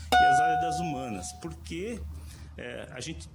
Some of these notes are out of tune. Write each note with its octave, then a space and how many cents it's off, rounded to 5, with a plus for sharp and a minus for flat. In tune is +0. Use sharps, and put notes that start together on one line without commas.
F#5 -20